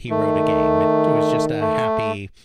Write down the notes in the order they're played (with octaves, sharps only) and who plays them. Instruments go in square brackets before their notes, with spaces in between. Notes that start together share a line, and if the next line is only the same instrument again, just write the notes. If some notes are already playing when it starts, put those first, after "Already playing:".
[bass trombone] D#3 [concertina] A3
[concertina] A3